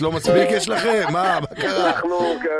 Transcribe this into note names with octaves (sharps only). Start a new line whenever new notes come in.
G#4 C5 F5 A#5
E5
B3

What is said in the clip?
לא מספיק יש לכם? מה, מה קרה? אנחנו,